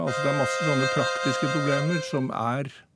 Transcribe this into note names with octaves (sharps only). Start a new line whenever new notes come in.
C5 D#5 F5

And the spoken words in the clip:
Altså Det er masse sånne praktiske problemer som er